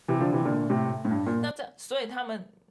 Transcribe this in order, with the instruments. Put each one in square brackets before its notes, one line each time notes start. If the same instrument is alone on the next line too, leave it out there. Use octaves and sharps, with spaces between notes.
[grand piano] C3 E3
D3 F3
C3 E3
A#2 D3
A2 C3
A2
G2
A#2